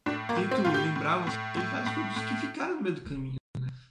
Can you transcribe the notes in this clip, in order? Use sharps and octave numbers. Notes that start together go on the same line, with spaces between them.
A2 D4
A#3
A2
C4
A2 F4
G4
A2
A2
A2
A2
A2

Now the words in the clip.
tento lembrar você de vários produtos que ficaram no meio do caminho, né?